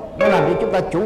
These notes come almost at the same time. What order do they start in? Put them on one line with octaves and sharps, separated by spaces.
C#5 G4 A#4 A4 F4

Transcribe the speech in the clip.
nó làm cho chúng ta chủ